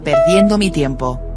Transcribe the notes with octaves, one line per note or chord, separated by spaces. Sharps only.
E5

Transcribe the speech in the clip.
perdiendo mi tiempo.